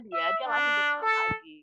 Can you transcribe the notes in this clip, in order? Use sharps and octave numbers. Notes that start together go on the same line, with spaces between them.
E5
D4
A4